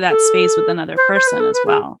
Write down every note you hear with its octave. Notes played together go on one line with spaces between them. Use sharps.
A4
C5
C5
B4
A4
B4
G#4